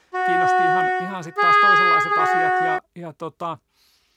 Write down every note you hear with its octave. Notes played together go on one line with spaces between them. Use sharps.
F#4
G#4
G#4
F#4